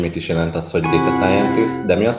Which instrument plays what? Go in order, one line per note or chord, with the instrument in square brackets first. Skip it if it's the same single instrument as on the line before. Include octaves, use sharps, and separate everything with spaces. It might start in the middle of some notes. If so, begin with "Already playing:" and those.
[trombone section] F2 C3 [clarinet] E4 [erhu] F#5 [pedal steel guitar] G#5 C#6